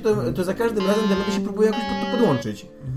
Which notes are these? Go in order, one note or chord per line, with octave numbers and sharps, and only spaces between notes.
A1
F3 G3
G3 C#4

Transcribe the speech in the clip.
to, to za każdym razem te media się próbują jakoś pod to podłączyć.